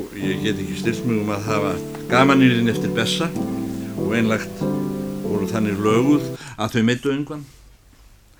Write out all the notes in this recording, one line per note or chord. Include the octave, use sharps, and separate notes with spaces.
F#2 D3 G3 D4
E3 A3 E4
D3 A3 E4
F#3 A3 C4 F#4
D3 F#3 B3
A2 G3 C4 G4
G2 E3 B3 F#4
D3 G3 C4 F#4 C5
F#3 A3 E4 A4
C3 E3 B3 E4 G4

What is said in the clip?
ég get ekki stilt mig um að hafa gamanirinn eftir bessa og einlagt voru þannig löguð að þau meittu öngan.